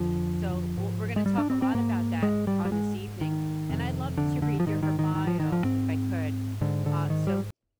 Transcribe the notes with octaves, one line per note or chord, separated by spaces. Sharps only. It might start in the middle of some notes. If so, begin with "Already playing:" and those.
Already playing: F2 D3 F3
G#2
G#3
G3
D4
C4
C4
G#2 A#3
G#3
G3
G3
G#2 G#3
D#3
F2 C3
D3
D3
F3
G#2 D#3
D#3
D#3
D#3
F3
D#3
F3
G#2 C4
G#2 D3
D3
D#3
G3